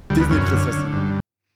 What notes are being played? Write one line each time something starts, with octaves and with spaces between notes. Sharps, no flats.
D2 G3
B3
F#2 C#4
D3
D3
G2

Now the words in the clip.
Disney-Prinzessinnen.